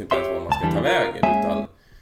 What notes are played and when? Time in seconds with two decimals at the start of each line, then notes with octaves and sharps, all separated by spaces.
0.11 G4 C#5 E5 C6
0.49 C#2 A5
0.63 E2 D3 E3 G3 D4
0.85 F4 A#4
1.23 G#3 A#3 C#4 G#4 E5 G#5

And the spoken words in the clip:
inte ens var man ska ta vägen utan